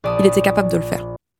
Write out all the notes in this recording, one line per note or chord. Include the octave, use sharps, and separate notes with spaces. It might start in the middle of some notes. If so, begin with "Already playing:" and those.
A#1 D5 A5 D#6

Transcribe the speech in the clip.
il était capable de le faire.